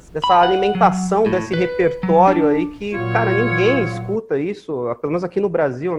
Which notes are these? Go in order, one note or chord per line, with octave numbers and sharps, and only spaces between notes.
B5
F#5
F#3
A2
B4
F#3
D4
A#2 F#3 F4 C#5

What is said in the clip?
Dessa alimentação desse repertório aí que, cara, ninguém escuta isso, pelo menos aqui no Brasil,